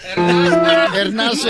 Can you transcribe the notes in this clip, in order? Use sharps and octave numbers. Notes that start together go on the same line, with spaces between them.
F3
E4